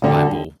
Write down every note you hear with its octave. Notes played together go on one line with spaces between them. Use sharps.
D2 D3 G3